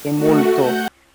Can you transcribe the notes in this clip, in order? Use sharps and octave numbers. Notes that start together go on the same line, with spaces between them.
A3 F#4
F#5 G6